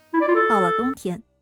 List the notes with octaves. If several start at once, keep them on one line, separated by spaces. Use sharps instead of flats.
E4
D5
F4
A4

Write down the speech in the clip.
到了冬天，